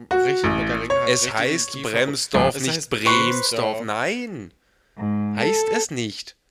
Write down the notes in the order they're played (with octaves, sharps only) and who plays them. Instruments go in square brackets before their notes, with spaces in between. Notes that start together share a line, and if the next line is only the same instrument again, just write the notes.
[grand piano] F#4
A1
C#5
D1
[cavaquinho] B4 C5 C#6
[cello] G#2
A4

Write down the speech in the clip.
richtig mit der Ringhand Es heißt Bremsdorf, Es nicht heißt Bremsdorf. Nein, heißt es nicht.